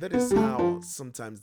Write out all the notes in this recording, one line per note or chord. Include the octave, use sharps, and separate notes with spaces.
B3
G3
A3
F3